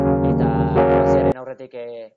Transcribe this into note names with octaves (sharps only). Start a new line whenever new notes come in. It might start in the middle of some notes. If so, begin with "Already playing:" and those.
Already playing: D#2 C#3 F#3 A#3 C#4 A#4
D#2
C#3 F#3 A#3 C#4